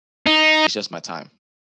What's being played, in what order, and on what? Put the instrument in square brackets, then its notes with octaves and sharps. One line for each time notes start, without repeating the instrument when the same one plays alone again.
[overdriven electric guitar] D#4